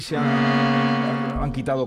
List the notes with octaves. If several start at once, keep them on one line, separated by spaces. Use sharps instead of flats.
C#3 A#3 B3